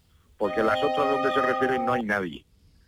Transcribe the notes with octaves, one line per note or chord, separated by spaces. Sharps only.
C4 D#5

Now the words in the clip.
Porque en las otras donde se refieren no hay nadie.